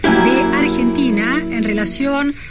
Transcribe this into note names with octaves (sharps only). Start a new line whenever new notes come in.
F#3 A#3 C#4 E4 G4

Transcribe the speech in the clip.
de Argentina en relación